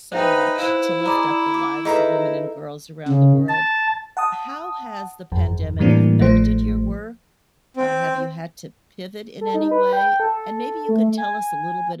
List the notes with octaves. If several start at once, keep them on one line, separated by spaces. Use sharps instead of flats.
D#4 G#4 B4 C5 E5 G5
E4 C5 F5
G#4 D5 A#5 B5 D#6
D6
D#4 G#4 A4 B4 E5 A#5
C#3
A5
F#5 A5 D#6
G1 F2
A2 E3 G3 A#3 C4 D4
A1 F3 A3 C5
C4
A4
D#4
B4
G5
A4
A3
G#5